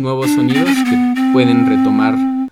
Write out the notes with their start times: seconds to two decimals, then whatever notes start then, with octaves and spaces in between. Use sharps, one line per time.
0.23 D4
0.49 B3
0.54 C4
0.65 C#4
0.75 C4
0.85 B3
1.15 C4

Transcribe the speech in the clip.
nuevos sonidos que pueden retomar